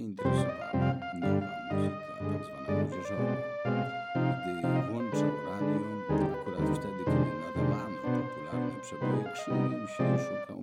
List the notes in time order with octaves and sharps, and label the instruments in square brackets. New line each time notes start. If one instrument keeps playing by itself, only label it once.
[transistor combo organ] B4
F2 C3 G3 C4 C5
D5
D#5
F5
F2 C3 G3 C4
F5
F5
G2 D3 G3 F5
F5
G2 D3 G3 D#5
G2 D3 G#3
G2 D3 G#3 D5
C5
D5
B2 G#3 C4
B2 G#3 C4 F5
C3 F3 C4 D#4
C3 F3 C4 D#4 F5
D#5
C5
D3 G#3 D4 B4
D3 G#3 D4
D#2 D3 G3 C4 D#4 G#4
G4
B4
B4
D#2 D3 G3 C4 D#4 B4
F2 C3 D#3 G#3 D4 C5
F2 C3 D#3 G#3 D4
B2 B3 D4
B2 B3 D4
C3 G3 B3 D#4 B4
G#4
F5
D#5
C3 G3 B3 D#4
C3 F3 G#3 C4 D5